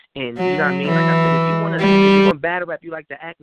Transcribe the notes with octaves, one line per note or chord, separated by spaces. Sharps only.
F#3
E3
G3